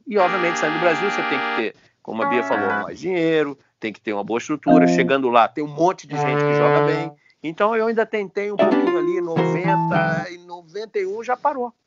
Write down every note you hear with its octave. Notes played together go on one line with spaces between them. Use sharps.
A#3 D4 G4 G#4 A#4
C#4
E5
G#2
B4
F3 C4 D#5 F5
D3
G#3 D#4 F#4 D5 E5
B3 C#4 D4 G4
F4
C#2 E3 F#4 A#4 C5
E3 A5
C2 F2 D#3 G5